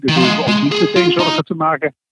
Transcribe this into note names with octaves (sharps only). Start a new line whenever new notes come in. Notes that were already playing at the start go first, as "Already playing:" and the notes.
D#3
F3
G#3
G#3
G#4
F4
D#4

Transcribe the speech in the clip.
Dus we hoeven ons niet meteen zorgen te maken